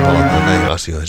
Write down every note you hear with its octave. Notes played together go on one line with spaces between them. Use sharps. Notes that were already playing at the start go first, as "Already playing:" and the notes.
Already playing: F2 C#3 F5
F#2 D#3 F#5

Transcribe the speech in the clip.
palataan näihin asioihin